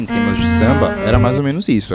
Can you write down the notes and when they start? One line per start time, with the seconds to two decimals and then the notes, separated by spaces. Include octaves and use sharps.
0.09 A#3
0.38 F2 A#3
0.68 G#3
0.98 G3
1.13 G#2